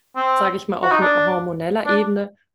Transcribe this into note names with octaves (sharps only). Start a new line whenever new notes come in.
C4
F#4
D#4
D4
D4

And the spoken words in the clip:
sage ich mal auf hormoneller Ebene.